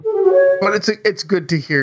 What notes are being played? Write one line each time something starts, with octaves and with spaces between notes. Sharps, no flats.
A4
G4
F#4
C#5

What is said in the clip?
But it's it's good to hear.